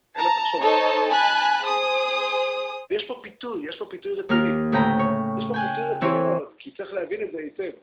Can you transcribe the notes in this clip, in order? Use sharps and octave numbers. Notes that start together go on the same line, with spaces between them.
A5 A#5
D#4 A4 C5 C#5 A5
G#5 A5 B5 F#6
G#4 C5 D#6
D#2 A#3 A#4 F6
D2 A2 C#3 G5 A#5 B5
C#5
G5 G#5 F#6
E3 C4 E4 A#4 C5 C#5